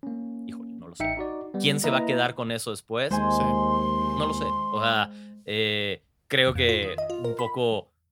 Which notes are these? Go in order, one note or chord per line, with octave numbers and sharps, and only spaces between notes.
A#3 C#4
A1 D#4 E5 G5 C#7
D#4 F#4 D5
G3 B3
A#3 E4 B4 D#5 E5 A#5
D#2 G#3 C5 G#5 C6
F2
F4
D#3
D#5
F4
A#4
B5